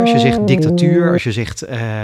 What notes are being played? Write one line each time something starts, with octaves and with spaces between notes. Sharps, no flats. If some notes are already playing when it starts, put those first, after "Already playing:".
Already playing: A#3
G#3
F#3
D#3
F3
F3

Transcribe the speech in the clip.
als je zegt dictatuur, als je zegt uh,